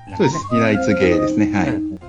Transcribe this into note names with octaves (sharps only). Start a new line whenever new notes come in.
A5
A#5
C6
C#6
C4 D#5 D#6
F5 F6
C5
F5 F6
D#4
D#5 D#6
D#4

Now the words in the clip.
そうです。平井柘植ですね。はい。